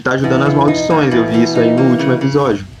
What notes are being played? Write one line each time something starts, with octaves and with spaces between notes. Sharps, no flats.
B2 E3
B2
D#4
A#3
B2 E3
B2
D#4
A#3
C#3
C#3